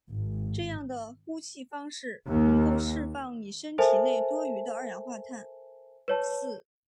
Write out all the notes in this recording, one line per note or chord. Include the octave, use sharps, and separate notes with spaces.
G#1
D#2
A4 A#4 C5 E5 G#5 A5
B4 C#5 A5